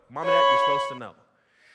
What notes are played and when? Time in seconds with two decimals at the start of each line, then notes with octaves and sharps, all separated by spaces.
0.24 C#5 B5